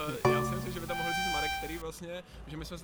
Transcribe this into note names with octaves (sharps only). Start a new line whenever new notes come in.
C3 A3 F#4 D5
G5